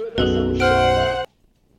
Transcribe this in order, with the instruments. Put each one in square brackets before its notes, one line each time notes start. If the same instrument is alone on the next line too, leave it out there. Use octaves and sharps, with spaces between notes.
[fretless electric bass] B1 F#2 B2 [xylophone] G#4 A4 B4
[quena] C5 [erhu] F#5 [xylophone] F6 D7